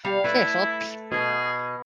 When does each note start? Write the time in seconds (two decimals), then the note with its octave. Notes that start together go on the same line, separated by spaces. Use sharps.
0.05 G3 F5
0.24 A3 E4 B4
1.12 B2 G#4